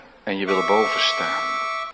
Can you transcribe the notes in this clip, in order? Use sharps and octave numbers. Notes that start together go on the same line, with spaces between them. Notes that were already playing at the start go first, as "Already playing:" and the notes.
E5 C#6 D6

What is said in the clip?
en je wil boven staan.